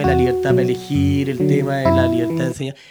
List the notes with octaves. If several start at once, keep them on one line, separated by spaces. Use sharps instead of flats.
E2 F#4
B2 F#3
F#2
D3 F#3
F#2 E4
E3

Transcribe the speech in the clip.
de la libertad para elegir, el tema de la libertad de enseñar,